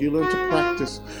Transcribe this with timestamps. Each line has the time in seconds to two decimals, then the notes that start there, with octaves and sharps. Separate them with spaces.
0.21 F#4
0.50 F4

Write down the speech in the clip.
You learn to practice